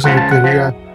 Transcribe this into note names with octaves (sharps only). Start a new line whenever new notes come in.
C#2 C#3 F3 F#5
A5
F#5
C#3 F3